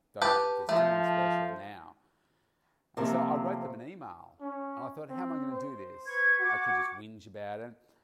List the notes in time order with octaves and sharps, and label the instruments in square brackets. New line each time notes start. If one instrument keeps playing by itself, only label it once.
[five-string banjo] G4 B4 A5
[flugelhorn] F3 [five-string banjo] A3
[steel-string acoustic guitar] C3 F3 A3 A#3 C4
[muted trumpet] C#4
C4
C5
[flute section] B4 C#6 G#6
[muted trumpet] F#4 [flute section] F#5 D6 G#6